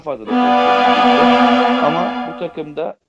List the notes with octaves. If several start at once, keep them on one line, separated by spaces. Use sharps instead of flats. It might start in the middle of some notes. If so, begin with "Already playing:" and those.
B3 D5 F5 G#5